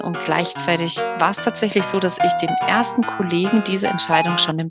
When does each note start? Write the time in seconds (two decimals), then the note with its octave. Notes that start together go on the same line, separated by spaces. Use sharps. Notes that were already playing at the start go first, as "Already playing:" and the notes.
Already playing: G#4
0.14 F#3 A#3
0.55 C#3
0.96 F#3 A#3
1.37 E2 D5
1.79 B2 G3 D#5
2.20 E2 F5
2.48 F#5
2.61 B2 G3 A#3
2.75 G5
3.03 A2
3.44 F3 G#3
3.85 A2 G5
4.13 G#5
4.26 F3 G#3